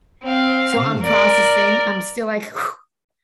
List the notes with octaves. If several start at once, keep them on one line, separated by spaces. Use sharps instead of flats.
C4 F5
A#4 D5